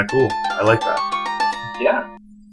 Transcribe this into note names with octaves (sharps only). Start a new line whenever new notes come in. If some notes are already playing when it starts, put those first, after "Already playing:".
A5
F4
A5
G5
G4 F5
A5
G4 A5
C#6
F4 C#6
A#5
D5 A5
A#5
F4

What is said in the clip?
of cool. I like that. Yeah,